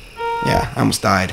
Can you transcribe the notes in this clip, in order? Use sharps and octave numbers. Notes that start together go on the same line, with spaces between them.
A#4